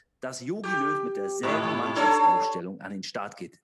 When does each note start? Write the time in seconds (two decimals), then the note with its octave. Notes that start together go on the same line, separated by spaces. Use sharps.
0.64 G4
1.43 G#2
1.96 D4 A4 C#5